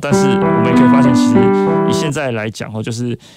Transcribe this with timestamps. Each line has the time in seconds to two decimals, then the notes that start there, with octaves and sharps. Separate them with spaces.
0.11 G3
0.42 E3
0.73 B3
1.04 D4
1.35 G3
1.67 E3